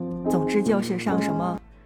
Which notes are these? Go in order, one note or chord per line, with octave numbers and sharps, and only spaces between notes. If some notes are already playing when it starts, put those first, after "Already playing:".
Already playing: F3 C4
C4 D#4 G#4
A#2
G#3 C#4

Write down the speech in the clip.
总之就是上什么，